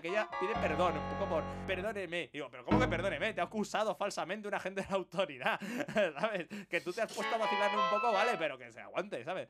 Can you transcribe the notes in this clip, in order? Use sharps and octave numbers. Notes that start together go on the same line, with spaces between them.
F4 B5 D6
C#5 G#5 A#5 D6 B6
F#1 F5
G#1 A#2 D#3 G#3 D#4 E6
A3 C#4 C#5
B4 D5 G#5
C5 E5 C6
E6
B3 E5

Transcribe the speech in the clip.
que ella pide perdón, un poco por, perdóneme. Y digo, pero ¿cómo que perdóneme? Te ha acusado falsamente un agente de la autoridad, ¿sabes? Que tú te has puesto a vacilarle un poco, vale, pero que se aguante, ¿sabes?